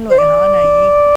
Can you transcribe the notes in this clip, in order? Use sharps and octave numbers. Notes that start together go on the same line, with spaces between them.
C5
D5